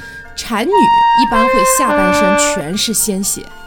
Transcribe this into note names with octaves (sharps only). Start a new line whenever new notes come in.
A#5
C5
D4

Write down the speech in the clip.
产女一般会下半身全是鲜血，